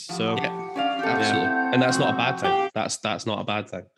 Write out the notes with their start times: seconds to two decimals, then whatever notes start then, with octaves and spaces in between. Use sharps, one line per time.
0.09 A2 F3 G4 F#5
0.76 C#4 D5 F5
0.99 C4 G4 A4 F#5 G6
1.16 A3 E4
1.88 F2 G#2 F#4
2.44 G4 F5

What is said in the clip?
So yeah, absolutely, and that's not a bad thing. That's that's not a bad thing.